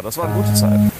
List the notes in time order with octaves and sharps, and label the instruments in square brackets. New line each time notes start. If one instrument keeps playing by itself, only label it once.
[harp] G#2